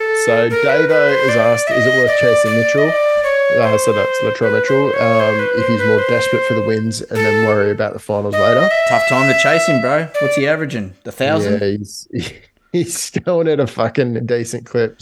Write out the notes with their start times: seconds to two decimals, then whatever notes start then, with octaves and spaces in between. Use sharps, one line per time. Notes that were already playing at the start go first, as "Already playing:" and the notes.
Already playing: A4
0.50 A#4
0.69 B4
0.89 B4
1.09 C5
1.28 D5
1.67 E5
1.71 D#5
2.07 D5
2.45 D5
2.78 D#5
2.85 D5
3.23 C#5
3.62 C5
4.42 B4
4.67 C5
4.93 C#5
5.20 C5
5.39 B4
5.58 C5
5.78 B4
5.98 C5
7.15 A4
8.32 D#5
8.71 E5
10.14 D5